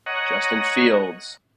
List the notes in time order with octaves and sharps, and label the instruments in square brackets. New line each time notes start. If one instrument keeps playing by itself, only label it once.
[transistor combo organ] C#5 D#5 F#5 A#5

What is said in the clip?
Justin Fields,